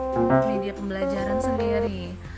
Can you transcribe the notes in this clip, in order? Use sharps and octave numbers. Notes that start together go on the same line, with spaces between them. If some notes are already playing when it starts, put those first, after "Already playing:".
Already playing: C4
A#2
C3
C#4
C4
C4
C4
A#3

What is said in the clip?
media pembelajaran sendiri